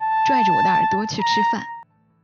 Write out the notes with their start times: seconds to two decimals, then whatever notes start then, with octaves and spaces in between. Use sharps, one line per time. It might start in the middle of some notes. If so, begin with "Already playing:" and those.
Already playing: A5
1.21 A#5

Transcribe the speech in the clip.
拽着我的耳朵去吃饭。